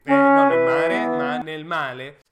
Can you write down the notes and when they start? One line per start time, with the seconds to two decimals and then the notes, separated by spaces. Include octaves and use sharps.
0.09 C#4
0.50 E3 B4
0.90 B3